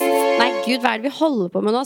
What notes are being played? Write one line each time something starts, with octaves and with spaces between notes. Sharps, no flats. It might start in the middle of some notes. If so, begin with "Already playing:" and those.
Already playing: C#4 F4 A4
C#5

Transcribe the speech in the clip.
Nei, gud, hva er det vi holder på med nå?